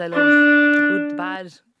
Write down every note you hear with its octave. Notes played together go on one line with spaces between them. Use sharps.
D4